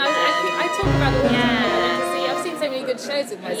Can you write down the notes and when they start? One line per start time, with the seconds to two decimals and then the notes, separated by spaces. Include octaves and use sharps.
0.05 D#5 B5 D#6
0.83 A1 C#3 C#4
1.24 A#3 B3
1.64 F4 D#5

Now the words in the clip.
I, was, Um, think- I talk about it all the time. I went yeah. to see. I've seen so many good shows with my school.